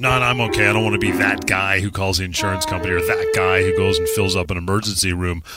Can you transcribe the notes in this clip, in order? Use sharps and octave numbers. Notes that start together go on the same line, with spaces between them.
G#4 G5 D7
D#4 F4 G4
A3 C4 C#4 D#4 F#4
D#4
A4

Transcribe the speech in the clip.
No, no, I'm okay. I don't want to be that guy who calls the insurance company or that guy who goes and fills up an emergency room.